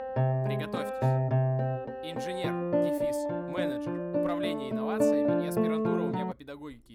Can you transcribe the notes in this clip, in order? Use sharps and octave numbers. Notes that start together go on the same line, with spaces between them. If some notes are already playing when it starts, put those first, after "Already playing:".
Already playing: C4
C3
G#3
C4
C3
C3
C4
C4
C4
F3
D4
D4
F3
D4
F3
D4
A3
A3
D4
F3
A3
F3
F#3